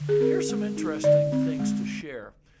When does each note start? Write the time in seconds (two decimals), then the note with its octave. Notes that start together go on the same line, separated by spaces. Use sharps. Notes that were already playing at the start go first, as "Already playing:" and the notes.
Already playing: D3
0.09 G#4
0.20 C4 A#4
0.49 G#3
0.77 D#4
1.04 D3 D5
1.32 C4
1.59 G#3